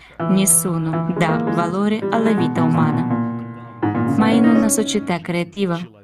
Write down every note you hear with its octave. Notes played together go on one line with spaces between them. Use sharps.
E3
E3
G#3
A#3
G#3
G3
G#3
G#3
B2
B2
A#2
B2
A#2
G#2
A#2
C#3
B3
C#4
D#4
C#4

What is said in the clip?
nessuno dà valore alla vita umana, ma in una società creativa